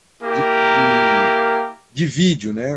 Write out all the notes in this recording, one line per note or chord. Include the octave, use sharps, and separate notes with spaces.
A#3 E4 G4 A#4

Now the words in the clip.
de, de, de vídeo, né.